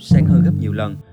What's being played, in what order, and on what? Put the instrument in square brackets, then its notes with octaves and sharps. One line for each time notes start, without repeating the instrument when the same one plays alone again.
[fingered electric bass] G2 D3 F3
D#3
F3